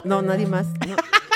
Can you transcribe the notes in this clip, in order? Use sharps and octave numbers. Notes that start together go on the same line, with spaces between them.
D5
E3 C5
E3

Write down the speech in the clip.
No, nadie más. No.